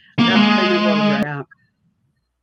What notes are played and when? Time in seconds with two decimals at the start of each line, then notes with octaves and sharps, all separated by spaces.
0.19 A#3
0.35 G#3